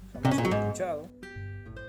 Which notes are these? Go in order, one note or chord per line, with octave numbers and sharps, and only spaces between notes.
C3
C#4
A#2
F#3
G#2